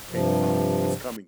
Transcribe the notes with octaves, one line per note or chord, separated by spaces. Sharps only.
G2 C3 F3